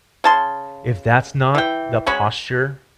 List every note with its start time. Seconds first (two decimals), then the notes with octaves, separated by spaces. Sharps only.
0.24 C#3 A5 C6
1.55 E3 G5
2.06 G#3 C#4 F#4 B5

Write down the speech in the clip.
If that's not the posture